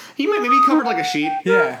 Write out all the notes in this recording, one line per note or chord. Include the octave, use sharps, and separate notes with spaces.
G#4
D#6
D#4
F#5
G5
A#4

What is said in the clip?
he might maybe covered like a sheet. Yeah.